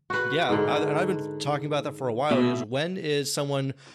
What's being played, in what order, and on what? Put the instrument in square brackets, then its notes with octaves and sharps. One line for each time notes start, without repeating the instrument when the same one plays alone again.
[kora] F#4 B4
G#2 D3
[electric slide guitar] B2 [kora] E5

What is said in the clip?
yeah, I, and I've been talking about that for a while. Is when is someone